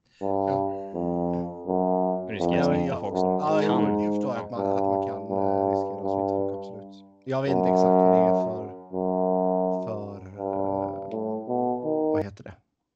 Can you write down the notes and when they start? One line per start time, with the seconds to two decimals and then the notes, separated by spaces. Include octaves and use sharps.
0.21 G2
0.94 F2
1.67 F#2
2.40 F2
3.12 F#2
3.49 G#2
4.57 G2
5.30 G2
6.03 G2
7.48 F#2
8.93 F#2
10.38 G2
11.11 A2
11.48 B2
11.84 D#3